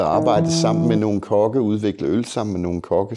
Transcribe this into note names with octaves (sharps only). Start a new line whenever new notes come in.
D#3
E3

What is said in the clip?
arbejde sammen med nogle kokke, udvikle øl sammen med nogle kokke.